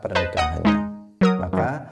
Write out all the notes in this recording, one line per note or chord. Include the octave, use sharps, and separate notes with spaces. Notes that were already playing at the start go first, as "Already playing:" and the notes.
B4 C5 D#5 A5
D#5 F#5 D#6
G#3 D#4 D#5
F#3 A#4 D#6
F#2 D#3